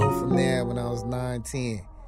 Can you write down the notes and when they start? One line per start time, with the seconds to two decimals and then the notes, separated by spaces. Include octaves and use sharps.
0.01 C#3 F#3 F4 A#5 D#6
0.31 F#3 F4 G4 B4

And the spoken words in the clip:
Moved from there when I was 9, 10